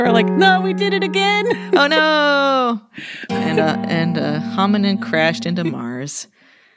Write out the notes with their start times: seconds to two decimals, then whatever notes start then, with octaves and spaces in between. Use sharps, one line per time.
0.05 F#3 G#4
3.29 A2 G3 A#3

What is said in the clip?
were like, "No, we did it again." oh no! And uh, and a hominin crashed into Mars.